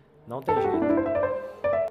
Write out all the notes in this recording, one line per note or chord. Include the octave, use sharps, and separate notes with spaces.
A4
G4
F#4
E4
D4
E4
C5
E5
D5
C5
D5
E5